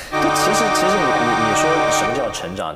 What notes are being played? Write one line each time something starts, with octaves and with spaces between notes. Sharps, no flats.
D3 D#4 F#4 D#5 G5 D6